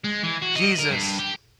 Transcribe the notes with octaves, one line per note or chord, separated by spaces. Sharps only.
G#3
E3
F#4
D#5
A#4
G2
G4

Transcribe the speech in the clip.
Jesus